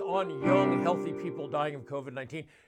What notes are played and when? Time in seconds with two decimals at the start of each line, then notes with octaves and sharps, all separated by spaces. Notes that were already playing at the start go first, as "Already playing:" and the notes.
Already playing: G4 A#4
0.13 F4
0.42 C3 G3 D4 G4
0.56 A#4
0.70 F4